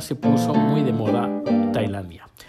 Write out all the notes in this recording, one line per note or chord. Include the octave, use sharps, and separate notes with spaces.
A#2 E3 F3 A4 D5
D3 F#3 A3 D#4 F4 A4
G#3 D4 G4 B4 C#5 D5
G2 A#3 B3 G4 D5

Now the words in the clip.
se puso muy de moda Tailandia.